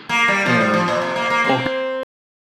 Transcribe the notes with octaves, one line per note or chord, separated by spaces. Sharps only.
A#3
G3
F3
G3
F3
A#2
C3
A#3
A#3
C4